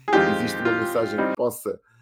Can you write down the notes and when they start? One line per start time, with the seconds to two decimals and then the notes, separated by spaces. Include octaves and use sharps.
0.08 G#4
0.13 F2 D#3 G#3 C4 F4 G4
0.65 F4
1.18 G3 C4 D#4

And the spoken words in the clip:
existe uma mensagem que possa